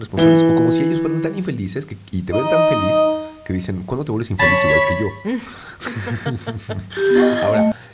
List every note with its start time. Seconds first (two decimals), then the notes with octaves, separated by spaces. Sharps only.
0.17 E3 G7
2.33 D#4 D#5
4.40 C#5 A5 B5 B6
6.97 G4
7.10 B3
7.22 D#5
7.33 D#5
7.54 A3